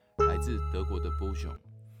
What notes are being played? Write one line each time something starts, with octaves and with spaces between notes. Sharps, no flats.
D2 G#4 E6